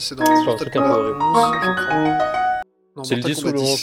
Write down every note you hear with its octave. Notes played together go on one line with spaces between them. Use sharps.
D#4 G#6
A#6
C#4 D#6
C#6
A#5
A#3 C#6
D#6
A#6
F#3 G#6
F#6
D#3 G#5
F#5
D#5
F#5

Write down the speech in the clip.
C'est dans Mortal truc un peu Kombat horrible. 11, je crois. C'est le Mortal 10 ou Kombat le 11, 10.